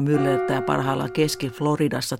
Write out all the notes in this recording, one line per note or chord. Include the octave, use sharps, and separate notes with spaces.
F#4 F5 G5 D6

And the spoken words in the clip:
myllertää parhaillaan Keski-Floridassa